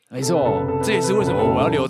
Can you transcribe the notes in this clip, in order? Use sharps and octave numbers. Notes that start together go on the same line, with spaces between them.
C3 A4
B4
F#1 A4
C3 B4
A4
C3 B4
A4
C3 B4
F#1 A4
B4
F#1 A4
F#1